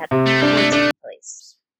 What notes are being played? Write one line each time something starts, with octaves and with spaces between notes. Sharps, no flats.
C3
A3
G3 D4
A3
A3 D4